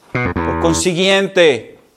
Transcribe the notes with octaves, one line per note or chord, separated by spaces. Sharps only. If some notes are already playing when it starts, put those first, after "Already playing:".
B2
F2
E2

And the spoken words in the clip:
por consiguiente,